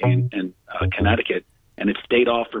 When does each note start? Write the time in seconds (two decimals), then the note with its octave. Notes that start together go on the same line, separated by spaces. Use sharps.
0.03 B2
0.81 F#2
1.00 F2
1.07 F#2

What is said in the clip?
and, and uh, Connecticut, and it stayed off for